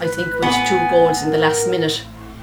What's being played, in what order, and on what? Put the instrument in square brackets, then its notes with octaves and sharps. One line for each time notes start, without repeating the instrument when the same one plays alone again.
[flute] B4
[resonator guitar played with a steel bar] B3 [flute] G#5
[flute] A#4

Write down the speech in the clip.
I think with two goals in the last minute,